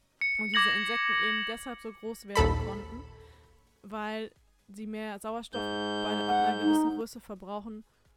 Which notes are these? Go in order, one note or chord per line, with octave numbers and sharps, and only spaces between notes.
C#7
D6 G#6 A#6 F#7
A#1 D#2 A4 B5
G#2 G6
F#5
D#4